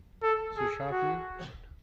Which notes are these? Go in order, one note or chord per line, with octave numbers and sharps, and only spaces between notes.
A4
G#4
F#4